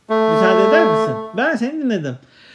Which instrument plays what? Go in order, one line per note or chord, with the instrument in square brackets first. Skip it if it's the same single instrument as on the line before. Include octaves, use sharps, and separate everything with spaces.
[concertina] A3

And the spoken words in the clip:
Müsaade eder misin? Ben seni dinledim.